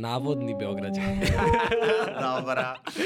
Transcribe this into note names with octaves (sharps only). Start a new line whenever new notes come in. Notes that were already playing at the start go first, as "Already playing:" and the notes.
C#4
G3
A#4
A4
C3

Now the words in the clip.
Navodni Beograđan. Dobra.